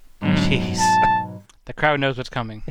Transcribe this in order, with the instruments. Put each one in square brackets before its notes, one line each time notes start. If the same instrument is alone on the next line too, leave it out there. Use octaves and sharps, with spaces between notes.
[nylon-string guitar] G#2 B2 F#3
[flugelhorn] A5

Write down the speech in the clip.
Mm. Jeez. The crowd knows what's coming.